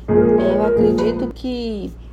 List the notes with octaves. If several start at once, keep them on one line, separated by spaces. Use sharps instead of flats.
A#2 F3 G#3 G#4
A#4
G#4
C#5
B4
A#4
A#2 F3 G#3 G#4
B4